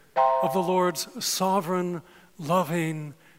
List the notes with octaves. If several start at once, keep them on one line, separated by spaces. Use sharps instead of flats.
C5 E5 G5 A#5 C6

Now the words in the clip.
of the Lord's sovereign, loving